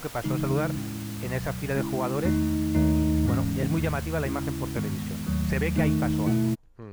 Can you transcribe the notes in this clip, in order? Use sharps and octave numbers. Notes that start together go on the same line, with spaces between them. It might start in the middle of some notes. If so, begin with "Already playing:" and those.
C#3 E3 G#3 D#4
A2 G#3 C#4 E4
C#2 B2 F#3
C#3 G#3 C#4 E4
E2 D#3 A3 D#4
D#2 D#3 A3 D#4
G#2 E3 G#3 C#4
D#2 D#3 A3
D#2 C#3 G#3 C#4 E4
G#2 D#3 G#3 B3
D#2 D#3 F#3 A3
E2 D#3 A3 D#4
B2 A3 E4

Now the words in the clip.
que pasó a saludar en esa fila de jugadores y bueno, es muy llamativa la imagen por televisión. Se ve que ahí pasó algo, hmm.